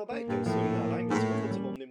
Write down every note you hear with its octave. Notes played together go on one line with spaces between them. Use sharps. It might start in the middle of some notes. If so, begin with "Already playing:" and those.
A#3
G2 A#2
A2 F3
A#2
A#3
A#2
G#2
A2 A#3
C#4
G3